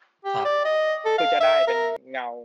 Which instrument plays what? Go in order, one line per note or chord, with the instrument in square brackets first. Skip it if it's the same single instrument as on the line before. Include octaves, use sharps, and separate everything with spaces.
[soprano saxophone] G4
D5
D#5
A4
F5
E5
A#4